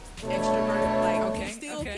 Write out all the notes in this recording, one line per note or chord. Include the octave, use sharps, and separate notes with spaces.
B2 A3 D4 A4 C#5